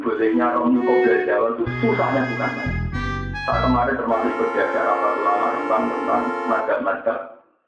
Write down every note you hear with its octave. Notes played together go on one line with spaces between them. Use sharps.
E4
F#4
B2 G#4
E1
F#1 B3 G4
G#5
B1 E5
C#4 F4 A4 A#4